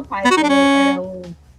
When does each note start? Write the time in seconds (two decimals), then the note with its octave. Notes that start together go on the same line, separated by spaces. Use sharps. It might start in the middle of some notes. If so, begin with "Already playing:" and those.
0.25 B3
0.31 F#4
0.37 D#4
0.43 D4
0.49 C#4